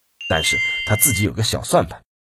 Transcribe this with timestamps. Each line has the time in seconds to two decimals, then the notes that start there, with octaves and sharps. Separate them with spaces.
0.21 F7
0.32 G7
0.44 C7